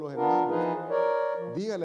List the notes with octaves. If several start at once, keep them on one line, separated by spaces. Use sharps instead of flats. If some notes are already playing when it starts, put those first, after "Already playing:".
B3 D4 F4 A#4
E3 F3 D#4 F4 G#4 B4
A#4 C#5 D5
F3